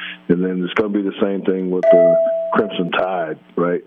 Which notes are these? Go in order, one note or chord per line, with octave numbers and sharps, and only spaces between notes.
E5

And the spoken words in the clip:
And then it's going to be the same thing with the Crimson Tide, right?